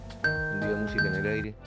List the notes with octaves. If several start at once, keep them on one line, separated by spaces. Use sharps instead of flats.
D#3 G6
G#3
D#2 G6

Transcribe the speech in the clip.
Buen día Música en el Aire.